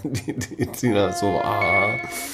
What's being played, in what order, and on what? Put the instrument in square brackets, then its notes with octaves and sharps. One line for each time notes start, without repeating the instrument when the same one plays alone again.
[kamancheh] F4
[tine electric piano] C#7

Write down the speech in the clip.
die, die, die da so, ah,